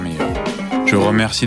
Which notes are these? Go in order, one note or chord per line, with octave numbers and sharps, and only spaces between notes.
A3 C4 F#4 A#4 E5 F5
G2 D#3 G3 G#3 D#4
G3
G#2 B2 G#3 C4 F#5
C4
D#3 F3 F4